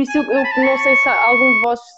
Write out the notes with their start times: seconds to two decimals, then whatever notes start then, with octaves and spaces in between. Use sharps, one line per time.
0.09 G#5
0.36 A5
0.44 B5
0.52 A5
0.63 C#6